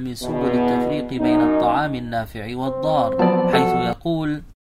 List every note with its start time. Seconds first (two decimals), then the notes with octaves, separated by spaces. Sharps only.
0.22 E2 B2 B3
1.19 F#2 D#4
2.66 C4
3.19 F3 F#3 B3 D5 A5
3.53 F#4 A4